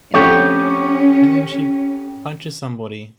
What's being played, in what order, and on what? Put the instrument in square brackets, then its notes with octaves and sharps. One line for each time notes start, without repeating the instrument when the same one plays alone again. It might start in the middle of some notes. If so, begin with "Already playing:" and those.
[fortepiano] F2 D3 A3 [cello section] C#4 [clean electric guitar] G4 C#5